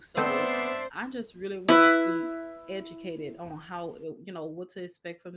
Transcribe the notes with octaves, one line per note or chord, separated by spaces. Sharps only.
A3 B3 C4 D4 C5 D5 E5
E4 B4